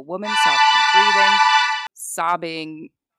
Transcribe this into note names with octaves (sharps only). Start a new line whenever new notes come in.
A5 B5 D6 F#6